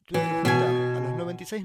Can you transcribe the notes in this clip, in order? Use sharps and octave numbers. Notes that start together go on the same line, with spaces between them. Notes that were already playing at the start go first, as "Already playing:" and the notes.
E3
B2 G#5